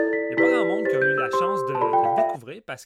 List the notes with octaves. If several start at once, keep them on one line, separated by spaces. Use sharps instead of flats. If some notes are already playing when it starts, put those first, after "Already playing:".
Already playing: E4 A4 D5 A6
B6
E4 G4 B4 D5 B6
G4 C5 A6
G6
E6
G4 C5 C6
A5
F4 A4 D5 B5
G5
F5
E5